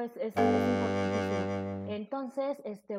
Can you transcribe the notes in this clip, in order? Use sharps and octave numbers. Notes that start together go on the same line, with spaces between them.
G2 B3 A4 F5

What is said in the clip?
es, es, es importantísimo. Entonces, este,